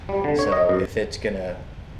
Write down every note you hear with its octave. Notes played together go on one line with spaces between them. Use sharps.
G3
D3
C#5
D#5
F#2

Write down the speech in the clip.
so if it's gonna,